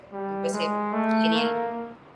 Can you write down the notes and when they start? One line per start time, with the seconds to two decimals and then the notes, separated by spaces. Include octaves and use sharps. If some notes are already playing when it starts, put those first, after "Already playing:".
0.12 G3
0.53 G#3
0.93 A3
1.34 A#3